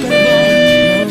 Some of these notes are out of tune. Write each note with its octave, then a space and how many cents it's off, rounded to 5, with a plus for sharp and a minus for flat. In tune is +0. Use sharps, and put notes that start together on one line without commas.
D5 +15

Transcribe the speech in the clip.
perdón. No